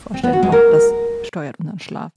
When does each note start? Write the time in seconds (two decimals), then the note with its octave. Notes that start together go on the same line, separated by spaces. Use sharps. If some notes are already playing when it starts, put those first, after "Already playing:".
0.14 C4
0.23 B3
0.33 F#4
0.43 G#3
0.52 A#4